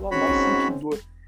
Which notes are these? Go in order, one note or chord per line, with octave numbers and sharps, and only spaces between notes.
G#2 C4 C#4 F#4 C#5 B5